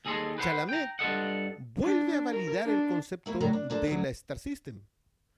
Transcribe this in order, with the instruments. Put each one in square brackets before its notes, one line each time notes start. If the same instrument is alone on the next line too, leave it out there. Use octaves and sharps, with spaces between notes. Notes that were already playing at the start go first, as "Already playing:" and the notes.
[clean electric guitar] D#2 G#4 A4 D#5 C6
B4 C5 F#5 C6
G5 A#5
G2 F4 A4 D#5 F#5
[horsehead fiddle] D4
A#4
D4
[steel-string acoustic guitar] A3 A#3 E4
A2 C#3 F#3 D4 A#4 A#5
D4
A#3 D4 A4 C5
D2 F#3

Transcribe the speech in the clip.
Chalamet vuelve a validar el concepto de la Star System,